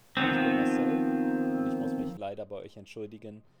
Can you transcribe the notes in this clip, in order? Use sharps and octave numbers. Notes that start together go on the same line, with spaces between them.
D#3 F3 B3 C4